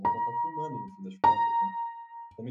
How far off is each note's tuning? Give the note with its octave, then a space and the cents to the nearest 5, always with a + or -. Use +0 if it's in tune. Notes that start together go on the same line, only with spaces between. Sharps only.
A#5 +25
A#5 -5